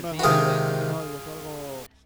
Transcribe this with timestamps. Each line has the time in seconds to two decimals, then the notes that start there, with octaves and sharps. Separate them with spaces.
0.19 F#4
0.24 C3 D#3 G#3 F4 G#4